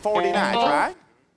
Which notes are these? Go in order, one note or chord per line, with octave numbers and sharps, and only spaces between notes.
F3
G3
A#3
C4
D4